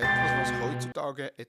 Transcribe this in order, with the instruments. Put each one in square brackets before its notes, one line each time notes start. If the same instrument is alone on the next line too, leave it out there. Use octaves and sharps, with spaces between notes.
[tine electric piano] C#2 G#3 C6 [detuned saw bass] B2 [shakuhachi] G5 [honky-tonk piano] A6